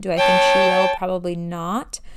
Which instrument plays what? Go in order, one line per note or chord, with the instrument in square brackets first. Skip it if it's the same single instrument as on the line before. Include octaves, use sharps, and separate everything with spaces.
[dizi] C#5 [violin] G5 A5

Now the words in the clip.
Do I think she will? Probably not.